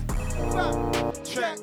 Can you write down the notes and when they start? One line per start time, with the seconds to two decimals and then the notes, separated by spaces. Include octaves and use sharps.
0.37 A#2 D3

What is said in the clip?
Fam, check.